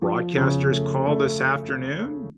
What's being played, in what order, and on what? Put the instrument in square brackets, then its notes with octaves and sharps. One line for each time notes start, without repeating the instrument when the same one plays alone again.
[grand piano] F3
C#3
A3
A3